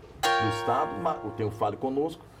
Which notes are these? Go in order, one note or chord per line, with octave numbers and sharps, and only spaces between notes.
F4 A#4 C#5 G5